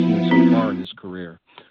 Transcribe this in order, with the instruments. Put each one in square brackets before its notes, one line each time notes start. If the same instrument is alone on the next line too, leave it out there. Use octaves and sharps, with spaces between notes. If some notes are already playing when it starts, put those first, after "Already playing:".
Already playing: [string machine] F3 B3 E4
[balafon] C4